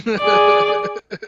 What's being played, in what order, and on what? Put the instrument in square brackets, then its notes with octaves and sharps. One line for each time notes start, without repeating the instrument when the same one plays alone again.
[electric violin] G#4 D5